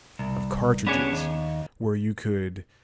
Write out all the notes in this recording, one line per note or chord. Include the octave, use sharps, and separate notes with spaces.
C2
B3 C#4 D4 G#4 C#5
D#2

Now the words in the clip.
of cartridges where you could